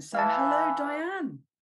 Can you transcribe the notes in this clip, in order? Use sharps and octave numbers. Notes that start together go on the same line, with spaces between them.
E3 F5 A5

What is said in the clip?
So, hello, Diane.